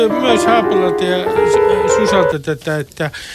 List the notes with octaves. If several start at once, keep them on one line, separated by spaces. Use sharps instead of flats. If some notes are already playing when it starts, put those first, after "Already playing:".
Already playing: D#4
D4 E4
F4 G4
F4 G4
F#4 G#4
A4
G#4 A#4
A4 B4
A4 B4
A#4 C5
B4 C#5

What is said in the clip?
myös Haapalalta ja Susalta tätä, että,